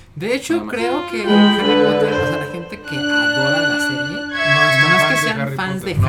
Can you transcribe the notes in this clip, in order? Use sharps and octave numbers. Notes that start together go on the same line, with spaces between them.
F4
G#3 G5 B5
D3 B4
C5
D4 F#6
E5 C#6 G#6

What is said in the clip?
De hecho, creo que Harry Potter, o sea, la gente que adora la serie, No es tan no es fan que sean fans Potter, de no.